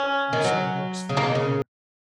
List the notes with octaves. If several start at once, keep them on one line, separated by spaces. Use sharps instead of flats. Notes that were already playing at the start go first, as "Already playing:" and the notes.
Already playing: C#4
D#3
F#3
C#3
D#3 A#3
C#3